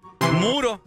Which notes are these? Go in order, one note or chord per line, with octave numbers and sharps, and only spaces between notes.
C3 E3 C6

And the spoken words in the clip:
Muro.